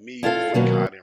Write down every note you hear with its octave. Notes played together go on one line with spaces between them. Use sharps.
E4 F4 A4 F5
B2 D#3 F#3 A#3